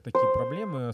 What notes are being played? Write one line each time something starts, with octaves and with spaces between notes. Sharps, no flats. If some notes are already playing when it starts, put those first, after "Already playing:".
C5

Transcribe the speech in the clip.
такие проблемы